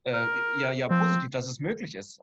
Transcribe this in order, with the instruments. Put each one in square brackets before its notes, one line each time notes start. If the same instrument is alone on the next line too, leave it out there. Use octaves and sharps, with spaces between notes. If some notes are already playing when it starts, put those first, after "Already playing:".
[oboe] A#4
[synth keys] F3 [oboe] C4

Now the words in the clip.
Äh, ja, ja, positiv, dass es möglich ist.